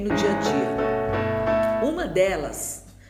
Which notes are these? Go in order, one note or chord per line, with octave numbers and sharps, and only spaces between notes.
G#1 G#2 E3 G#3 C#4
B2 A3 C#4 F#4 A4
B2 A3 C#4 F#4 A4
B2 A3 E4 A4
B2 A3 E4 A4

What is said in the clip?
no dia a dia. Uma delas